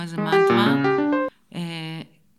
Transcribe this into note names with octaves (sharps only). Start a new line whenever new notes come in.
G#3
G4
A#2
C#3
G4
D4
C5